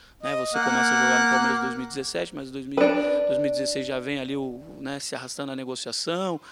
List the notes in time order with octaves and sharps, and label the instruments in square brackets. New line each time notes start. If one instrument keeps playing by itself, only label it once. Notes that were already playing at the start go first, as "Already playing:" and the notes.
[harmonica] D#5
A#3 F#5
[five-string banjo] D4 B4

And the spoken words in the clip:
Né? Você começa a jogar no Palmeiras em 2017, mas em 2016 já vem ali o, né, se arrastando a negociação.